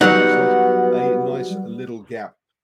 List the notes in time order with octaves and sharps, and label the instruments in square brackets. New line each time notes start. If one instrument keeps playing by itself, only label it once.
[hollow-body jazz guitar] F#3 G3 D#4 [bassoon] B3 [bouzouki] F#5